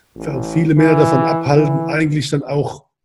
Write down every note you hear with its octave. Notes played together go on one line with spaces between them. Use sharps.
A1
E3
E3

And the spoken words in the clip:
auch viele Männer davon abhalten, eigentlich dann auch